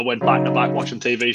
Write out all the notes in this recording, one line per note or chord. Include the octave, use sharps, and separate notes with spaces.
C#3 F#3 D#4